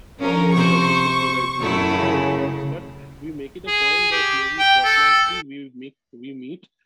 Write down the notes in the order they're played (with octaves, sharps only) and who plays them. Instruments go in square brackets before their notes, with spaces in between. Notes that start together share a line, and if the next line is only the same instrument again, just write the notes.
[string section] F3 A#4 [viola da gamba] C#4
[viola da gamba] C3 C5 [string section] C#6
[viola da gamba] F#2 A3 E4
[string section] C#3
[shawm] G#4
G4
G5
A4